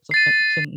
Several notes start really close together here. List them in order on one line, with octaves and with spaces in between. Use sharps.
C7 A6 D#7